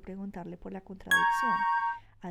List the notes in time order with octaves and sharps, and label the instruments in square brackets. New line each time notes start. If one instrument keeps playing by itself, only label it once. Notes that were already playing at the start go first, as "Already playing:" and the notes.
[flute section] A#5 C#6 G6 [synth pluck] G#6